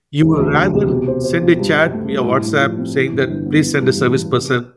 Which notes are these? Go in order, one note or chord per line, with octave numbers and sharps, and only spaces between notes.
E1
D2
D2
C3
B2
C5
C5
F4
G2
G2
A3
G2
A2
A2
F3
C4
E3
G1
G1
B3
E3
G2
A1
A1
C3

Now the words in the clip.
you would rather send a chat via WhatsApp saying that please send a service person.